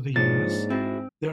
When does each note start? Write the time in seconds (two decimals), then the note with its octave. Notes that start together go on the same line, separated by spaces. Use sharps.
0.16 G#2 F3 A#3 D4 C#5 A6
0.70 C4 E4 F#4 G#4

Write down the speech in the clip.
the years. They're